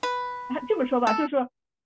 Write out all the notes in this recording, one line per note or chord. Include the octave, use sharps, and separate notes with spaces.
B4
A4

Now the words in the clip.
这么说吧，就是说